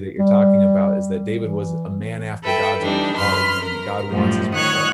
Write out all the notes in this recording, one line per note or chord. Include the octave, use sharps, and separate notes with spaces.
G3
E3
A4 B4 E5 G5
E3 G3 D4 D#4
F#2 B4 B5 C6 F6
A#4
F#2 A2 F3 G3
D#3 C#5 F#5 D#6 F#6 G#6